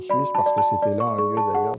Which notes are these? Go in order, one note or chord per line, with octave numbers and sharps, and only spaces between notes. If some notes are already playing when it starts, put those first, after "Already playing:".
Already playing: F#4
D5 B5
A5
D5
A5
D5
C#6
G#4 C#6
A5
G#4 F#5